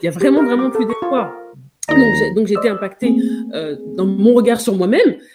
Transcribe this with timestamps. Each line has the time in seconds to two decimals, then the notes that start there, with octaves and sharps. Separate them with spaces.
0.21 G4
0.37 A#4
0.59 D6
0.75 A4
0.90 C#6
1.02 F4
1.18 A#4
1.89 D#2 D#4 D5 A#5
2.55 C5 D5 D#5 E6
3.02 A3 A#3 C4 G#4